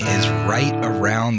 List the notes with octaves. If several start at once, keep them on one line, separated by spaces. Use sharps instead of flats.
A2 D3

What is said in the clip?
is right around